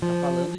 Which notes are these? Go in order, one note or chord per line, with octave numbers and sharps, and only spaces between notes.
F3